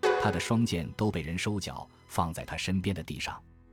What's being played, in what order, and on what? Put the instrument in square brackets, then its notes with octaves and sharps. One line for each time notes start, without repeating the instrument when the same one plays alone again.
[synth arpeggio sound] F#4 G#4 B4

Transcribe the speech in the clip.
他的双剑都被人收缴，放在他身边的地上。